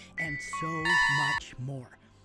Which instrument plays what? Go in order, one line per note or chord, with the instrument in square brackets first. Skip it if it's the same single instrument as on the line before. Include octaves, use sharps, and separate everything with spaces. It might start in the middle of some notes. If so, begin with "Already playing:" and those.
[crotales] B6 C#7
C#6
[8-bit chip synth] A#5 B5 [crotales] A6